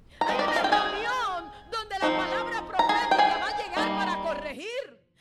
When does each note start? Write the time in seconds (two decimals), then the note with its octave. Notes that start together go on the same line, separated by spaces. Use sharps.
0.21 A#5
0.29 G#3 C4
0.39 D5
0.48 D#5
0.56 F5
0.64 G5
0.72 G#4 G#5
2.02 F3 C4 D#4
2.79 A#5
2.89 G#4 G#5
3.11 G5
3.18 G#4 G#5
3.76 G3 A#3 D#4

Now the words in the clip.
Hay una reunión donde la palabra profética va a llegar para corregir.